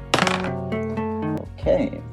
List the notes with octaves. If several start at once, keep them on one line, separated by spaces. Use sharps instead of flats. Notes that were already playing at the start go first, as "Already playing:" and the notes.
F#3
C3
A3
A3
D#3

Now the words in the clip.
OK.